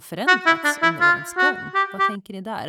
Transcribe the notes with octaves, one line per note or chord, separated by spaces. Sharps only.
F#4
E4
D4
E4
F4
F#4
G4
G4